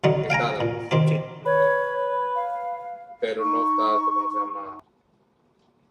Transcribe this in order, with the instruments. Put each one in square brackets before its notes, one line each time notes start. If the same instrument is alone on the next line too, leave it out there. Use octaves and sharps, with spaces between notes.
[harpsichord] B1 D3 F#3 D#4
F5 G5 G#5 A#5
A#2
D#3 C4 G4
[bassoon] B4 [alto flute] C#5
[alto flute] F5
[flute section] D#4 C#6